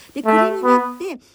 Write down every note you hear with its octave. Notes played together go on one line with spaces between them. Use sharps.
A3
B3